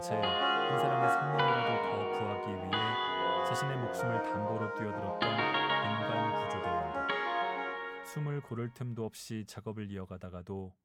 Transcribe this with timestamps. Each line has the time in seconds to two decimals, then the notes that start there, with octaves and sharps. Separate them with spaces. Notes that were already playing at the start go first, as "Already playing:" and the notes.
Already playing: F3
0.09 G#3
0.23 F4 F#4 G#4
0.40 C#4
0.55 D#3
0.71 A#3
0.86 F#4
1.02 C#4
1.18 D#3
1.33 A#3
1.39 B4
1.48 B3 F#4 A#4
1.64 G#3
1.80 F#2
1.96 D#3
2.11 B3
2.26 G#3
2.42 F#2
2.58 D#3
2.73 F#4 G#4 B4
2.89 B3
3.04 F#2
3.20 F3
3.36 F#4
3.51 B3
3.66 F#2
3.82 F3
3.98 A#4
4.14 D#4
4.29 F3
4.45 G#3
4.60 A#4
4.76 D#4
4.92 F3
5.07 G#3
5.22 C#3 F4 G#4
5.38 D#4 F#4 A#4
5.54 C#3 A#4 C#5
5.69 G#3 A#4 C#5
5.84 C#3 A#4 C#5
6.00 D#4
6.16 C#3
6.31 G#3
6.47 G#4
6.63 F4
6.78 F#3
6.94 C#4
7.10 G#4 A#4 C#5
7.25 F4
7.40 F#3
7.56 C#4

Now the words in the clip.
채한 사람의 생명이라도 더 구하기 위해 자신의 목숨을 담보로 뛰어들었던 민간 구조대원들. 숨을 고를 틈도 없이 작업을 이어가다가도